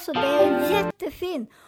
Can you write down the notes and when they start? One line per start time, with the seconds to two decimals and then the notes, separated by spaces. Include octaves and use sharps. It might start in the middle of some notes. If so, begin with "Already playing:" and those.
0.16 F3 F4 A4
0.38 D4 G4
0.61 D4
0.72 A4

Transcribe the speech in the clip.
så det är jättefint.